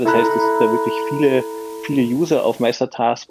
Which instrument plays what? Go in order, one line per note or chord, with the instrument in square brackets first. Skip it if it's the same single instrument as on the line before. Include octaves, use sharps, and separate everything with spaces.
[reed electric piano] E4 A4 A#5 B5 F#6